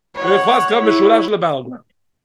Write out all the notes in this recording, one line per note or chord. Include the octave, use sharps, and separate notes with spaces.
C#5 F#5
E4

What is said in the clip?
ויכול קרב משולש ל Battleground